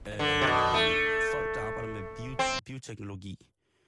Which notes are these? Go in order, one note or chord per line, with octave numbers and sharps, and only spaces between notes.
D3
C3
B2
A3
C4